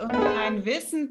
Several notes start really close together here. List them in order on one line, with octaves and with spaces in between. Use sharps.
B3 B4 A4 G#4 C5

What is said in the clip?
und dein Wissen